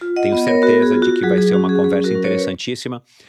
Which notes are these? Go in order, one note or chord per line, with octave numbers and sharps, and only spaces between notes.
F4
D#5 F#5
B3 D#5
A#4 C#5
B3 F#4 A#4
G#4
F4
F#4
F#3 G#4
G#4
C#4 F#4
G#4
F#3 G#4
F#4 A#4
C#4
A#4 C#5
B4